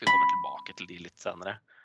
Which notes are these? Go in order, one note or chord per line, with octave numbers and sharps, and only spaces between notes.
B5